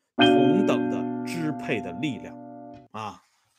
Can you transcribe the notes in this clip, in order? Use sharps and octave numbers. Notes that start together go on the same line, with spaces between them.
B2 D4 F5 G6 D#7 G7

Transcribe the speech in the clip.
同等的支配的力量，啊，